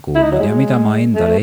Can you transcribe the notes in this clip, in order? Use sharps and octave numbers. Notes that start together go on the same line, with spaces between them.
E4
D#4
F#3
G#3
A3